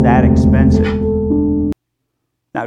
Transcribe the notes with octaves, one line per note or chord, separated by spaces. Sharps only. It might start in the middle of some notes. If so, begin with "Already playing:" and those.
Already playing: D2 C3
E1
E1
A4
A4
D4